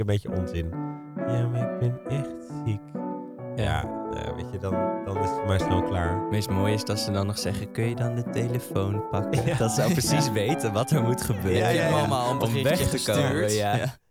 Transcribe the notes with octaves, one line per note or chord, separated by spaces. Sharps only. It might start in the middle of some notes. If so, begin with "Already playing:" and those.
F#3 B3
D3
F#3 C#4 E4
E5
F#3 D5
B3 E4
D3
F#3 B3 D4
B2 C#5
B4
A3 C#4 E4
A4
B2 B4
F#3 A3 E4 C#5
C#3 A4
C#5
E3 B3 D4 D5
B4
E3 A4
B3 D4 B4
C#5
B4
A2 C#5
G3 B3
B2 B4
E5
D5
F#3 C#4 E4 C#5
B4
E3 B4
A4
G3 C#4 E4 B4
G5
A2 F#5
E3 A3 C#4
C#3 G5
F#3 A3
B2
A3 E4
C#3 B5
F#3 C#4
F#3 C#6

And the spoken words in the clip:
ik een beetje onzin. Ja, maar ik ben echt ziek. Ja, nou weet je, dan, dan is het voor mij snel klaar. Het meest mooie is dat ze dan nog zeggen, kun je dan de telefoon pakken? Ja. Dat ze al precies weten wat er moet gebeuren. Ja, ja, Om weg te komen, ja.